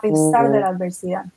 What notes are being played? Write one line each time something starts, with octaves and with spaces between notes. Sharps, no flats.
D#3
C#3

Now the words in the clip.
pesar de la adversidad.